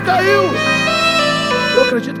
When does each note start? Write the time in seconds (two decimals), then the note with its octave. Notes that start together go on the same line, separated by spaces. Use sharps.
0.24 C#5
0.55 D#5
0.87 E5
1.19 D5
1.50 B4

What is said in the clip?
caiu. Eu acredito